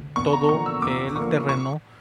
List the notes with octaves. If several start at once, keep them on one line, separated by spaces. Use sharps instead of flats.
E2 C#6
A#5
D3 F3 A#3 C#6
E6
E2 D6
D3 F3 A#3 C#6
C#6